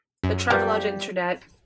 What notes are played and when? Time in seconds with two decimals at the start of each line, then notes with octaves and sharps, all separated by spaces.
0.24 F#2
0.50 F3 G3 A#3 B3 G4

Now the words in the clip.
the travelodge internet,